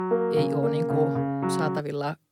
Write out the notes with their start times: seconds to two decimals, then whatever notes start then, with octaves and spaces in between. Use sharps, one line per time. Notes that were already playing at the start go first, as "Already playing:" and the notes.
Already playing: F#3
0.11 A#3
0.37 C#3
0.63 A#3
0.89 C#3
1.15 C#3
1.42 F#3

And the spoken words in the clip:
ei ole niin kuin saatavilla